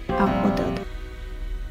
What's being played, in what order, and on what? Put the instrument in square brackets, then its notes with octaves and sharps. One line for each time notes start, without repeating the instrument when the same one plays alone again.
[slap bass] A#1 [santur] G4 F5 [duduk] C5
[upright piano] C3 [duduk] G3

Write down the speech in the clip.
而获得的。